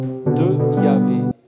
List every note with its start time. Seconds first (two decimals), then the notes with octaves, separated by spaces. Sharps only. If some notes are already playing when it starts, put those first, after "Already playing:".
Already playing: C3
0.26 B2 D3
0.60 B2 D3
0.77 G3 B3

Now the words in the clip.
de Yahvé